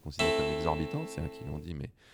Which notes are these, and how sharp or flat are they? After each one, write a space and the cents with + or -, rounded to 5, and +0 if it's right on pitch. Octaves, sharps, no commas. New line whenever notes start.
A3 +0 C4 +20 E4 +0